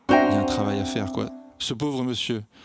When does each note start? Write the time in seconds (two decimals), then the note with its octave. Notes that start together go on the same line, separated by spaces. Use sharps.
0.09 C4 D4 F#4 C5 E5 G5 G#5 A#5